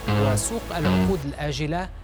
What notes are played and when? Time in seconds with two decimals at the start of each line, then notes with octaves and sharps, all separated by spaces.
0.08 G#2
0.85 F#2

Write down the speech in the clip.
وسوق العقود الآجلة